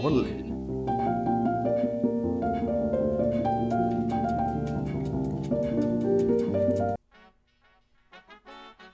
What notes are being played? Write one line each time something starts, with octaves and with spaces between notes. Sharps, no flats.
C2
C2
C2
C3
A#2 G5
G5
F3 F5
A#2 G5
A#2 F5
A#3 D5
A#3
A#3
F2
D2 F5
A#3
D5
D2
C5
D2
A#2 D5
A#2
G5
A#2
F5
F3
D2
D2 G5
F5
D2 G5
D3
C2
C2
C2
C2
A#3 D5
A#2
D4
F3
G4
F3
A#3 A#4
G2
D5
A#3
F5